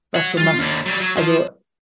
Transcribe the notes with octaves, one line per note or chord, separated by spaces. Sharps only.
C#5 F#5
F4
D#2 D3
F#3 G3
F#3
F3